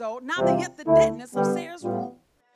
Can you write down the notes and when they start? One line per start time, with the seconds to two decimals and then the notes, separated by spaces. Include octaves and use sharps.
0.37 E2 C3 G3 C4 F4
0.85 D2 D3 A3 E4
1.33 D3 G3 B3
1.82 A2 G3 B3 F4